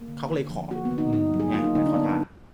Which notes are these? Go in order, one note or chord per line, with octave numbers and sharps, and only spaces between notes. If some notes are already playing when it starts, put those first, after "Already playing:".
Already playing: A#3
D3
D3
F3
A#3 F#4
B3
D3
D#4
D3 D#4
F#3
G#4
A#3 F4
D#4
D3 D#4
D4
D3 B3